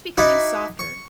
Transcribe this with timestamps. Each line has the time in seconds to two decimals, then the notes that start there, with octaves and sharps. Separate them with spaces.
0.18 D#4 E4 F#4 D5
0.79 C#6